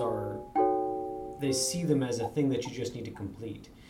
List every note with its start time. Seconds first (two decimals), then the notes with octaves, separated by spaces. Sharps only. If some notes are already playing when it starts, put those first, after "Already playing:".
Already playing: F#4 B4 D5 G#5
0.55 D#4 F#4 A4 C#5 G5
1.48 G4 C5